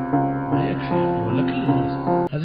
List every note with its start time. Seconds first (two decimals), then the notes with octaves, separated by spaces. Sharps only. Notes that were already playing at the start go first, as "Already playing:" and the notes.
Already playing: C#2 C3
0.13 C#2
0.52 C#2
0.91 F3
1.30 C3
1.68 C#2
2.07 F3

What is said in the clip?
ما يكفي هذا. ولا كل الناس. هذا